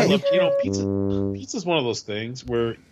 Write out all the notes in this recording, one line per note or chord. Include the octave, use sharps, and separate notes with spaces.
C#5
G2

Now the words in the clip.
I love, you know, pizza. Pizza is one of those things where